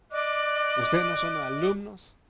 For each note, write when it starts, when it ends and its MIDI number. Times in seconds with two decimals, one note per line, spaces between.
0.11 1.71 74
0.11 1.71 75
0.11 1.71 86
0.11 1.71 90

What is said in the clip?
Ustedes no son alumnos,